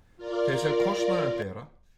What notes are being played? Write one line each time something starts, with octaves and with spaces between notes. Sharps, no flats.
F4 A#4 D5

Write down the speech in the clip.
Þeir sem kostnaðin bera